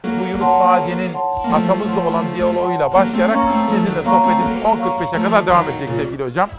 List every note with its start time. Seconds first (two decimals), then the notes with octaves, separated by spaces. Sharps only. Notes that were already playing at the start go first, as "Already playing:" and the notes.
0.04 F#3 A#3 A4
0.41 C#5 F#5 A5 C6
0.77 A4
1.14 C#5 F#5 A5 C6
1.44 A#3
1.50 F3 A3 A4
1.86 C#5 F#5 A5 C6
2.23 A4
2.59 C#5 F#5 A5 C6
2.95 F#3 A#3 A4
3.13 A3 C4
3.32 A#3 C#4 C#5 F5 A#5 C#6
3.46 C#4
3.50 A3 C4
3.68 F3 A3 A4
3.86 D#3 F#3
4.05 F#3 A#3 C#5 F5 A#5 C#6
4.23 A3 C4
4.41 F#3 A#3 A4
4.78 C#5 F5 A#5 C#6
5.14 F3 A3 A4
5.51 D#3 F#3 C#5 F5 A#5 C#6
5.87 A#2 C#3 F4